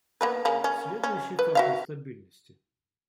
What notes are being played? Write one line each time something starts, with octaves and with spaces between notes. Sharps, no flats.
A#3 B3 B4
C#3 A#3
C#4
C#4
B4
F#4 E5 F5